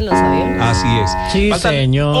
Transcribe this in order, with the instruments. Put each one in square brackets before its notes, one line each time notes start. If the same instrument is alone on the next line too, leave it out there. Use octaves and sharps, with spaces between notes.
[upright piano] F#2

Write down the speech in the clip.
en los aviones. Así es. Sí, Faltan señor.